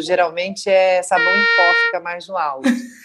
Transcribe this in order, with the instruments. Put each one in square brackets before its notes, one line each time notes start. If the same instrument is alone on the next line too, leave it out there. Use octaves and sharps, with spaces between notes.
[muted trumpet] A#4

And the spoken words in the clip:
Geralmente é sabão em pó, fica mais no alto.